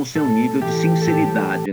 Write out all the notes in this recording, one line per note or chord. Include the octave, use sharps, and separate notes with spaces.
A2 A4
E3 G4
A4
A2 G4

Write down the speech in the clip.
o seu nível de sinceridade,